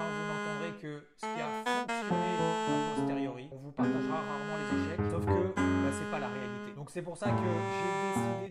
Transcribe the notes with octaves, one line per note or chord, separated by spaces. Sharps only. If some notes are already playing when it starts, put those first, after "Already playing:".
Already playing: G#3
A3
A#3
A3
B3
A#3
G#3
F3 A3
E3
D3
C#3
B2
C3 G#3
F#2
G#2
G#2
G2
F#2 G#3
A#2
A2 G3
A#2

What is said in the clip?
hein, vous n'entendrez que ce qui a fonctionné a posteriori. On vous partagera rarement les échecs, sauf que bah, c'est pas la réalité. Donc c'est pour ça que j'ai décidé